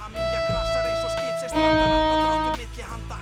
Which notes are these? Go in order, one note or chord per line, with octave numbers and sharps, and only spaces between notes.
E5
D#4